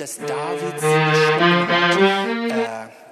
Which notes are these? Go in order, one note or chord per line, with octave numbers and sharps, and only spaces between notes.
D3
D#3
F3
F3
G3
A#3